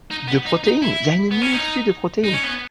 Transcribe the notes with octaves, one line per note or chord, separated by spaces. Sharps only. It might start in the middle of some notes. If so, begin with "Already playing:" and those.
D#4
B3
D#4
D#4
E4
B3
C#4
D#4
D#4
C#4
B3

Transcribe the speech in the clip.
de protéines. Il y a une multitude de protéines.